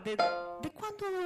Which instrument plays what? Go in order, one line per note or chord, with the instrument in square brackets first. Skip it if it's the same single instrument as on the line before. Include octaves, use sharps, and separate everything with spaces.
[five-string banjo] F3 F5